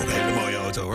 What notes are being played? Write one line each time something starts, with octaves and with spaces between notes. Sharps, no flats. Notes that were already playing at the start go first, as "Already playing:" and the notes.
Already playing: G3 C4
F4